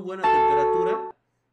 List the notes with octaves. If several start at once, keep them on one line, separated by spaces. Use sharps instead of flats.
F#4 A4 A5